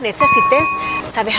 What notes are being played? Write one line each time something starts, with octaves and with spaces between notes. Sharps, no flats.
C#6